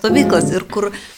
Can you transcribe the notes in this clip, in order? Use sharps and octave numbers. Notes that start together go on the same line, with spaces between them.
A2 F3 G#3 F#4
D3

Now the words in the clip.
stovyklas ir kur